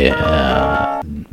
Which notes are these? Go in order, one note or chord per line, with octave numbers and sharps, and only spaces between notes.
D#4 A#4 D#5
D6 D#6
A4 D5 D#5 F5
C#4
A4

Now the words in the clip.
eh,